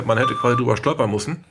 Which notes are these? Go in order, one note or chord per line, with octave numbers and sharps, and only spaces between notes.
D6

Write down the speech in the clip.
Man hätte quasi drüber stolpern müssen.